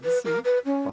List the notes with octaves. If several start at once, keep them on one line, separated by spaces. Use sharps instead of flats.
B4
A#4
B4
C#4